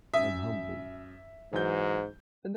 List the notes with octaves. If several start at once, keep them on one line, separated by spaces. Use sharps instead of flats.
F#2 E5 D#6
G#2 E3 F#3 G6